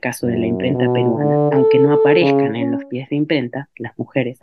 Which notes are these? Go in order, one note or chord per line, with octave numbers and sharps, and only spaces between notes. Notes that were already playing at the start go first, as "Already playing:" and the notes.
F#2
B2
D3
A4
A4
C#3
C#4